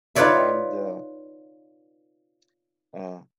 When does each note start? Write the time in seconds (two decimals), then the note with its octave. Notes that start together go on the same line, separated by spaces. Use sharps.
0.15 D#4 F4 B4 C#5 D5 E5